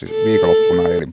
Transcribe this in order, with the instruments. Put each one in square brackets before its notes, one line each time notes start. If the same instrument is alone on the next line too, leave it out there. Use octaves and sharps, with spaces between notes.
[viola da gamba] A4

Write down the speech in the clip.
siis viikonloppuna elin